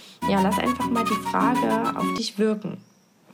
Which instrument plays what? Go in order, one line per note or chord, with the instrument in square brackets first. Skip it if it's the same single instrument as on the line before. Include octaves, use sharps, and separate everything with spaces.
[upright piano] E2 C#3 E3 B3 E4 [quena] B5
[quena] A#5
B5
C#6
[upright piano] B2 F#3 C#4 [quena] B5
[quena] D#6
D#6
C#6
A#5
[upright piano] F#2 E3 G#3 C#4 [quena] A#5
[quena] B5
B5
E6
[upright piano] F#3 C#4 [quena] C#6